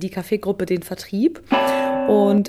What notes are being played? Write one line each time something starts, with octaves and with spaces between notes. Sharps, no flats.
C4 C#5 D5 A5 B5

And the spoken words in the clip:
die Kaffeegruppe, den Vertrieb. Und